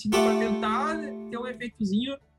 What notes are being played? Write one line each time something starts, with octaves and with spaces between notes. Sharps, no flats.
A3 F4 G4 D5 E5 F#5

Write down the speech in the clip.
cima para tentar ter um efeitozinho